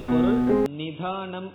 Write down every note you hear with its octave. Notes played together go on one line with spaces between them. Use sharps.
B2
G#3 C4